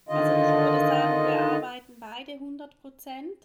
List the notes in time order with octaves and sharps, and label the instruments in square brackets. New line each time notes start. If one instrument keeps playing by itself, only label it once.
[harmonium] D3 D#3 F4 D#5